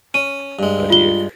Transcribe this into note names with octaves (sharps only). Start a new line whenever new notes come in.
C#4 D#7
G2 G#3
F4 G7